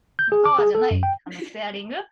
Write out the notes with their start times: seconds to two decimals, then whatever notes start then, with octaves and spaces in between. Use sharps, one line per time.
0.19 G6
0.32 G#4
0.45 D6
0.59 G#4
0.75 A4
0.91 F#2
1.03 G5